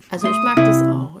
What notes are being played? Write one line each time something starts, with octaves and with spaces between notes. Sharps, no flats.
A3 C6 D#6
C3 E4